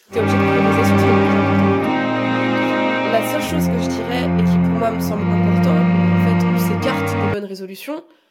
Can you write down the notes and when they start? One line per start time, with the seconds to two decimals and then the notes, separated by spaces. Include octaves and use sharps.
0.13 G2 D#3 G3 C#4 G4
1.81 A#2 G#3 C4 D#4
3.48 F2 C3 F3
5.13 G2 F3 A#3
6.81 G2 D#3 A#3 C#4